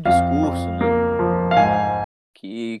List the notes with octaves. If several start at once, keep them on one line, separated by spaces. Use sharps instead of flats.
F2 F5
F2
A#3
F3
F5
G#2 G#5